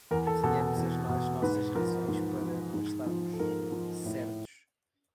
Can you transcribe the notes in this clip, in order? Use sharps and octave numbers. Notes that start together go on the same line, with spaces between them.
E2 A#4
A4
B2 A4
A4
E2
B2
G#2 B4
F3 A#4
G#2
F3
G#2
F3
A4
G#2 A#4
F3
A2